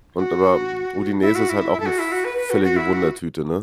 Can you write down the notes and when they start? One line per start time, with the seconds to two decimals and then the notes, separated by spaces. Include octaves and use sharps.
0.18 F#4
1.21 E4
1.35 F#4
1.49 E4
1.73 E4
1.80 A4
1.86 F#4
1.99 E4
2.12 F#4
2.25 B4
2.38 B4
2.50 F#4
2.63 F#4
2.76 E4
2.93 F#4